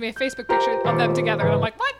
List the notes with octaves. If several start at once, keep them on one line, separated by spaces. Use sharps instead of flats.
G6
F4 G4 A#4 C5 G5 A#5
G5
D#1 C5 F5 D6 A6 C#7
G#2 C#3 E3